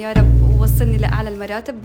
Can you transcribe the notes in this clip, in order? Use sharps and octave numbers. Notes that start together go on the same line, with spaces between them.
A#1 C#3